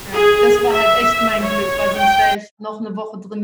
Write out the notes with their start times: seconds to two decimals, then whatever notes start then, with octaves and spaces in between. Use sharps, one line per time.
0.12 G#4
0.72 E5
1.42 C#5
1.97 G5